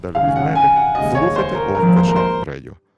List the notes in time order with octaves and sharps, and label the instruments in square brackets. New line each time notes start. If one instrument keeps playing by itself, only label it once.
[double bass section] G#1 F#2 C#3 G#3 C#4 [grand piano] F5
[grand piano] F#5
G#5
F#5
[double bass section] D#2 C#3 G#3 [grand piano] D#5
[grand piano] C#5
C5
A#4
[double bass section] G#1 G#2 F3 A#3 [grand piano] A#4
[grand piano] C5
A#4
C5